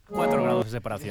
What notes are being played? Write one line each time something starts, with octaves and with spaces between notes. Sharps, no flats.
D#3 F#3 G#3 A#3 G#4
F#4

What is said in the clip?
4 grados de separación.